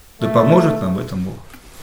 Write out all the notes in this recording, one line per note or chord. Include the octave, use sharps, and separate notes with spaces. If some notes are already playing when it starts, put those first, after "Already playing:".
A3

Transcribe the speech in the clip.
Да поможет нам в этом Бог.